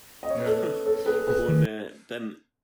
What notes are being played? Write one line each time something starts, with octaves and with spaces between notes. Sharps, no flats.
D#5
C#5
B4
A4 C#5
A4 C#5
G#4 B4
G#4 B4
D#3